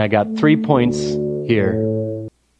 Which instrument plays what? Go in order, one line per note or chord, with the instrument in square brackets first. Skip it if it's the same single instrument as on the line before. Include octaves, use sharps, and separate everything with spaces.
[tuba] A3
D2
A2